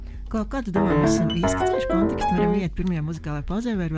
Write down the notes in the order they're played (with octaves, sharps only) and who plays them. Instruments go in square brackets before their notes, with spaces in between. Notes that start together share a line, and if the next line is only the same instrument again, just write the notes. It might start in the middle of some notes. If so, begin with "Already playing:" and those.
[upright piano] E2
D3
A2
A2
F#7
F#2
F#4
C5
E4
F1
G#5
G#3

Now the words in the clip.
Ko, kā tu domā, mēs esam izskatējuši kontekstu, varam iet pirmajā muzikālajā pauzē, vai ir